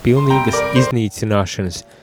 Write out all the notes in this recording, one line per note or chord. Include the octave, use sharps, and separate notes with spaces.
C6
C3 G3 G5 A#5
A#4 D5
C5